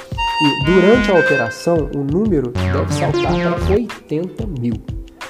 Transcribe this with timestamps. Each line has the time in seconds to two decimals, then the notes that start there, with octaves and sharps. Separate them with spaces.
0.18 A#5
0.63 G#3
1.14 C5
2.55 F#2
2.90 D3
3.14 F4
3.29 F3
3.61 E2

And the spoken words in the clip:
e durante a operação o número deve saltar para 80 mil.